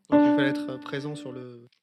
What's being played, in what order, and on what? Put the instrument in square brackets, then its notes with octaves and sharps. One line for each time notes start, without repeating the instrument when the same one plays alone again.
[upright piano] D4